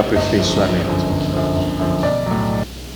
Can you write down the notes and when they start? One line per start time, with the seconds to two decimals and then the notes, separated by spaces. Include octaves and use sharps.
0.15 G1 D#5
0.39 F#2 D3 F3
0.63 G1
0.86 F#2 D3 F3
1.09 G1
1.33 F#2 D3 F3
1.56 G1
1.79 F#2 D3 F3
2.03 B1 D5
2.26 A2 F#3